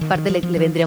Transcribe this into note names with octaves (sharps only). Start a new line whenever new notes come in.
D#3
D#3
F3
F3
F3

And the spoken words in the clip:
parte le, le vendría